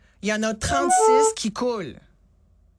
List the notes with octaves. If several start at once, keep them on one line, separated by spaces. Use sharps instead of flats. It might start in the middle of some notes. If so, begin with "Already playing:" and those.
F5
F4
F#5
A4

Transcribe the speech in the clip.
il y en a 36 qui coulent.